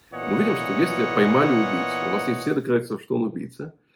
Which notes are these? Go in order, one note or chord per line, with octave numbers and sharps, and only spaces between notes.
A#2 E3 B3 C#5 D#5 F#5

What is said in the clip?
мы видим, что если поймали убийцу, у нас есть все доказательства, что он убийца,